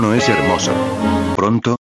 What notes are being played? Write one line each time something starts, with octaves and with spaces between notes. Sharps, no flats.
C#4 G#4 C#5 E5 G#5
F#2 A2 D#3 C4 D4
F2 A2 G#3 A3 C#4 D#4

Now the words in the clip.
no es hermoso. Pronto,